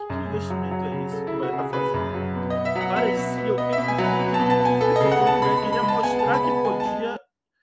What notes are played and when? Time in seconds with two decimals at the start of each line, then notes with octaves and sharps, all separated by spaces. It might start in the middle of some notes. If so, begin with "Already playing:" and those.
Already playing: G#4
0.10 F#2
0.30 C#3
0.50 F#3
0.71 F#3
0.92 C#3
1.12 C#3 A4
1.27 E4
1.33 C#3
1.43 F#4
1.53 C#3
1.58 G#4
1.73 C#3 B4
1.94 F#2
2.14 F#3
2.35 B2
2.50 B3 D#5
2.65 E5
2.76 F#3
2.81 F#5
2.96 B3 E5
3.17 B2
3.38 B3
3.58 B3 D#5
3.73 E5
3.78 B2
3.88 G#5
3.98 F#3
4.04 B4
4.19 B2
4.34 A5
4.40 B2
4.50 A5
4.60 B3
4.65 G#5
4.81 B3 A4
4.96 C#3 D#5
5.12 F#5
5.21 B3
5.27 A5
5.42 C#3 B5
5.57 B5
5.63 G#3
5.73 B5
5.83 G#3
5.88 A5
6.03 B3 G#5
6.19 A5
6.24 C#3
6.34 B5
6.44 B3
6.50 A5
6.65 G#3 G#5
6.80 A5
6.85 G#3